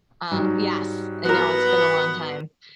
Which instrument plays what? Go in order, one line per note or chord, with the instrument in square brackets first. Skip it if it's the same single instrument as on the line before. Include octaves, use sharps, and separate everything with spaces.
[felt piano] G#2 F#3 G3
[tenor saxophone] B3 [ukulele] F#4 A#4